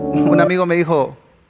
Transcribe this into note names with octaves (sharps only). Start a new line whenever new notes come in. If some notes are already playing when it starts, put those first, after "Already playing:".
Already playing: D2 D3 F#3 C#4
D4 D5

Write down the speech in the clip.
un amigo me dijo,